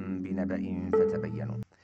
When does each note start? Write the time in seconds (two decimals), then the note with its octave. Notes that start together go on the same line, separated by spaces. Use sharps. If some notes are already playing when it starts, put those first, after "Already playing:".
Already playing: G3 A#3 C#4 F4
0.11 C#4
0.31 G3
0.52 A#3
0.73 G3
0.93 G#3 A4
1.14 A#2
1.35 A#2